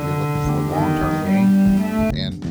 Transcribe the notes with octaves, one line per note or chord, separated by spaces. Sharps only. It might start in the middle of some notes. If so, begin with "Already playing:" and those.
Already playing: D3
D#3
G3
A3